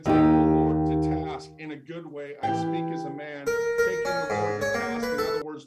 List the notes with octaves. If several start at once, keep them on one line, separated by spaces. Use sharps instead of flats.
D#2 D#4 G4
E3 G4 G5
A#4
A#4
C#4
G#2
C#5
A#3
B4
A4